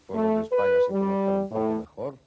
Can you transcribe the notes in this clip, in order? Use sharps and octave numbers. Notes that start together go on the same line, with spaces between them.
A3
B4
G3
A2